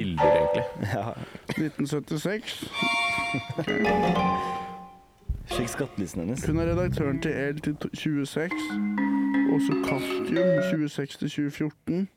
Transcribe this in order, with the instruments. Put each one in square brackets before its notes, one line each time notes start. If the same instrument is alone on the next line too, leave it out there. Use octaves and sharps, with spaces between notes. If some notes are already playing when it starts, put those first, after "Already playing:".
[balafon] B4 C5 D5 G5 A5 A#5
[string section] F5 A#5 C#6 [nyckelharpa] D6
[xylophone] G#4 B6
[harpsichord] F#2 A#3 D4 [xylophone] G#5 A6
[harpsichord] F3 F#3 C#4
[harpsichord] F#2 [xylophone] G5 C6
[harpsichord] F4 C#5 D#5
[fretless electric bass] D#1
G#1
C2
E3
[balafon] D#4
G#3
C#4
C#4
F#4
D#5
F#4
C#5
F#3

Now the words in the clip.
kilder, egentlig. Ja. 1976. Ok. Sjekk skattelisten hennes. Hun er redaktøren til El til 26. Også Costume 26 til 2014.